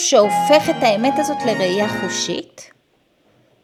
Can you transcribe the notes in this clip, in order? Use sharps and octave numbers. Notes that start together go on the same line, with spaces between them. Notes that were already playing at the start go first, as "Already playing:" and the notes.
C3 F3 G#3 G#4
D#3 A#3 C#4 G5
A#2 G3 A#3 C#4 G#5
C3 D#3 A#3 C#4 A#5
A#2 G#3 C4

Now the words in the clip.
שהופך את האמת הזאת לראייה חושית,